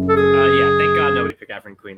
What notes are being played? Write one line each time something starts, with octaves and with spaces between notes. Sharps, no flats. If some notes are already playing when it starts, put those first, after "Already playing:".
Already playing: F#1 F#2 C#3
A4
G#4